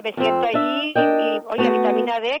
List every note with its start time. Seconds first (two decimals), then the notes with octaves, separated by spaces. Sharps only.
0.17 F2 C4
0.54 D4 E5
0.95 D4 A#4 D#5 G5
1.58 A3 B3 F#4